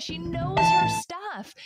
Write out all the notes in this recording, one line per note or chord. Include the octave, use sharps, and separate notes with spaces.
F3
D3
C3
D3
E3 A5
A2